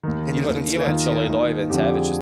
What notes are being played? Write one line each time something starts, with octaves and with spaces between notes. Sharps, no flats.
D#2 D#3 D#4
D#2 D#3
D#2 D#3 F4
D#2 D#3
F2 D3 F3 G4
G4
G#4